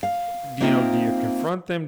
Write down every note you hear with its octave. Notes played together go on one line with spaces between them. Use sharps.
F5
A#3 C4 D#4 F4 E5